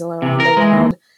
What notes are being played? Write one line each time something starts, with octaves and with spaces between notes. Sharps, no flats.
C3
A#4
G#3
D#2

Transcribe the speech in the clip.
all around the world,